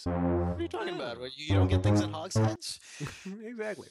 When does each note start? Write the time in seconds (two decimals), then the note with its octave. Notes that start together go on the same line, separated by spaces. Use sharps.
0.06 F2
1.50 G2
1.59 F#2
1.71 F#2
1.84 G#2
2.35 A2